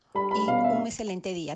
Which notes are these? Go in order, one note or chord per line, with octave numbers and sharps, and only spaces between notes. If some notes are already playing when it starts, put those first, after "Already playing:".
G3 B5
B5
B2 F5
E5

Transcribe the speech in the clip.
e um excelente dia.